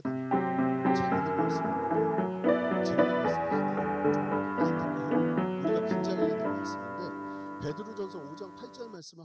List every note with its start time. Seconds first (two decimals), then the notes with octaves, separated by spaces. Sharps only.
0.05 C3
0.31 F#3 C4 G4
0.58 C3
0.85 F#3 C4 G4
1.12 F#2
1.38 E3 A3
1.65 F#2
1.91 E3 A3
2.18 F#3
2.44 B3 E4 B4 D5
2.71 F#3
2.98 B3 E4 B4 D5
3.24 E2
3.51 D3 G3
3.77 E2
4.04 D3 G3
4.31 G2
4.58 E3 B3
4.84 G2
5.11 E3 B3
5.37 F#3
5.64 A3 E4
5.91 F#3
6.18 A3 E4
6.45 G2